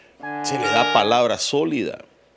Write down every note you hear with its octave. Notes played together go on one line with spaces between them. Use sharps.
D3 G#5
A#4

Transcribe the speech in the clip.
Se le da palabra sólida.